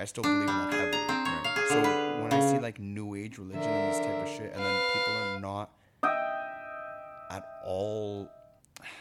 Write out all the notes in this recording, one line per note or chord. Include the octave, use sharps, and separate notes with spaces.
D4
G3
G#4
A#5
C4
C#5
F5
G#4
D3
B4
C#3
D3 A#4 E5
B4 F5
D#5 E5 G5